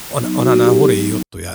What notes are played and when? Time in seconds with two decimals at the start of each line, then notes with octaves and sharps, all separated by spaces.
0.20 F#3 B3 D#4
0.42 F#4
0.65 G4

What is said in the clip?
on, onhan nämä hurjia juttuja,